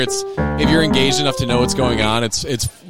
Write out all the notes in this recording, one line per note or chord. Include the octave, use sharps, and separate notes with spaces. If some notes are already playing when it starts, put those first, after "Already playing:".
G4
D2
B1
G#3
B1
F#4
C5
D#2
G3
C#2
C#7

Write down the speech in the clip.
It's if you're engaged enough to know what's going on, it's it's